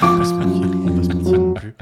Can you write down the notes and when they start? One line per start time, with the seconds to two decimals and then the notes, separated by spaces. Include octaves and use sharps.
0.02 F3 D6
0.43 F#2
0.85 F2
1.26 F#3